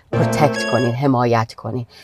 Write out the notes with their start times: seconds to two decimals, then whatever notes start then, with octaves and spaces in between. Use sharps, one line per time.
0.13 A#2 A3 C4
0.56 C#5 G#6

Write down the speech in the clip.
protect کنین حمایت کنین.